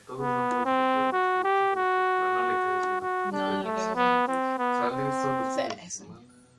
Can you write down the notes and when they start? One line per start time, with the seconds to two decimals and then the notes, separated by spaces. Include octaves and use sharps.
0.18 B3
0.65 C4
1.12 F#4
1.44 G4
1.76 F#4
3.01 F#4
3.32 D4
3.64 A3
3.95 B3
4.27 C4
4.58 B3
4.90 C4